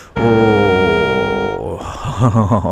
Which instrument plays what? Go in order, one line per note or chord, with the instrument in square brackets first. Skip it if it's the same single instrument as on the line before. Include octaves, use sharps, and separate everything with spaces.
[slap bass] C2 G#2 [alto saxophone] A#4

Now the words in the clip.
お